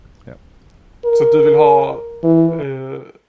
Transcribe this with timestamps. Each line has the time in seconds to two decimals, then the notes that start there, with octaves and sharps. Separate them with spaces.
1.05 A#4
2.24 E3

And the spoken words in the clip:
Ja. Så du vill ha eh,